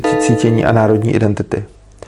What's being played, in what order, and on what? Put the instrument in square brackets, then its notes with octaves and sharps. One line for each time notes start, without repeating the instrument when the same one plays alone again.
[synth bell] D#4 A4 B4 F5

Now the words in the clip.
cítění a národní identity.